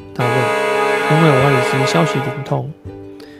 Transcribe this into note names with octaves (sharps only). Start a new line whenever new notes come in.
C#3 G#3 G#4 A4 B4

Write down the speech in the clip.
他问。因为瓦里斯消息灵通。